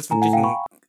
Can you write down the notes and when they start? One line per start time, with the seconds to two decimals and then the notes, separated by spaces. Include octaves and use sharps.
0.11 A2 G#5 A#5
0.22 F#5 G#5
0.33 F5 G5
0.44 B5 C#6